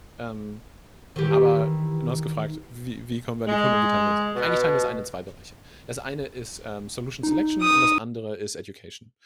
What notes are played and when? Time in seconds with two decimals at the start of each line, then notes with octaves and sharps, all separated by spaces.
1.16 D#3 E3 G4
3.47 G#3
4.35 B2
7.23 D#4
7.62 D#6